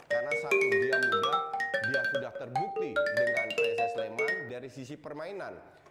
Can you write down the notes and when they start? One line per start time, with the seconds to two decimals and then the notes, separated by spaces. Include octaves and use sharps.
0.11 D5 A#6
0.31 A#4 C#7
0.51 G4 D7
0.61 C#7
0.72 G4 A#6
0.82 A6
0.93 E5 G6
1.03 G6
1.12 A#4 E6
1.23 D6
1.33 G5 E6
1.54 G5
1.60 A#6
1.74 C#5 A6
1.84 G6
1.94 C#5 G6
2.04 G6
2.15 C#5
2.35 C#5
2.56 G5
2.76 A4
2.96 D5 F6
3.06 A6
3.17 D5 A6
3.27 A#6
3.37 E5 C#7
3.50 F7
3.58 A#4 E7
3.64 F7
3.78 F5 E7
3.98 C#5
4.19 A4 C#7
4.28 A#6